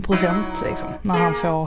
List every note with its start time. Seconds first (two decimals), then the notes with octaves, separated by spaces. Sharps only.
0.11 F#3 D#4 E4
1.13 A#3 G#4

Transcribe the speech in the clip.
procent liksom, när han får